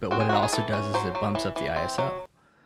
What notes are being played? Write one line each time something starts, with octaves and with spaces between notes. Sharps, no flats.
C4 F#4
G#4
F#4
D#3
G#4
E3 A4
C#4
F#3 C5
F#3
E3
E3
C4
F#3